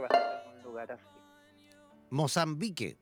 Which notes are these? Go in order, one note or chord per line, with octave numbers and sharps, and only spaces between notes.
D5 F5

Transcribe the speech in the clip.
va a ser en un lugar así. Mozambique.